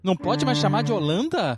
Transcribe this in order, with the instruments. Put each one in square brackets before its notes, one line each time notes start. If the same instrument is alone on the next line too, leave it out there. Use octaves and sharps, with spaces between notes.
[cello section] D3